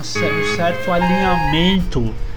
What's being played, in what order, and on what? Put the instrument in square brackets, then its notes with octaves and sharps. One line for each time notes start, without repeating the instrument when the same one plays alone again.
[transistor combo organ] G#2 G#4 C#6
C5
[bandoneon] G#5 A#5
[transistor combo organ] B5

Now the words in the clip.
um certo alinhamento